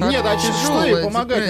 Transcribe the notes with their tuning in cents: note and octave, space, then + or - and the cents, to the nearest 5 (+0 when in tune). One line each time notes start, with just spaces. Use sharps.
E3 +0 A5 +0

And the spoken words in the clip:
Как Нет, а что ей помогать?